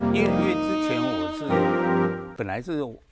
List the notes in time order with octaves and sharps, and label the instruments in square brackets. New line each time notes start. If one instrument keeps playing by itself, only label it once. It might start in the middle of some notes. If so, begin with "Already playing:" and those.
Already playing: [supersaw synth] F2 C3 G3 A#3
[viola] D#4
[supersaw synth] G2 F3 C4 G4 A#4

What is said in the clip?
因为因为之前我是本来是